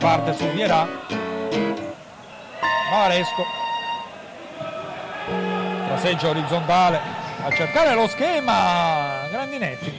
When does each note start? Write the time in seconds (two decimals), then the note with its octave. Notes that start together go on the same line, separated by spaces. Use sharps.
0.01 A#2 D#3 C#4 F5
0.39 D3 E3 D4 B4
0.66 B3 C#4 F#4 D#5
1.10 F#2 F#3 A3 C#4
1.52 C#3 E3 G#3 A#3 C#4 E4
1.77 G2
2.63 A#5 C6 A6
5.28 F#3 G#4 A#4
7.51 D5 C7